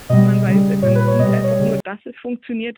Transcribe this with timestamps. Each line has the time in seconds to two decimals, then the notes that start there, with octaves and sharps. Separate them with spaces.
0.09 B2 G3 D#5
0.46 C#3 G3
0.82 A#2 G3 C#5
0.95 B4
1.08 C#5
1.19 B2 G3 D#5
1.32 D#5
1.44 C#5
1.56 C#3 G3